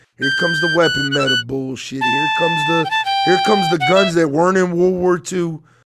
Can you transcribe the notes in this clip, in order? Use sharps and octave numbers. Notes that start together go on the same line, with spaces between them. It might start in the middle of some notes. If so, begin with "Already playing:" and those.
G6
F#6
F#6
E6
F#6
A5
G5
A5
G5
F#5
E5